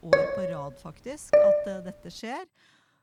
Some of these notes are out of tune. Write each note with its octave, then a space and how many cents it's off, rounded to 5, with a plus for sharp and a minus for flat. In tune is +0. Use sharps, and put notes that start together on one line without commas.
C#5 -5
D5 +15